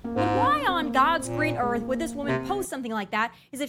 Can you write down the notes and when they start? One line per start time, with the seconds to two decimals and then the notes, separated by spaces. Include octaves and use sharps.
0.04 A#3
0.15 G#2 C4
0.35 C4
0.42 D4
0.68 C4
0.82 A#3
0.95 C4
1.22 A#2
1.62 G#3
1.75 A#3
2.23 A#3
2.28 C3 C4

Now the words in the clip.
But why on God's green earth would this woman post something like that as if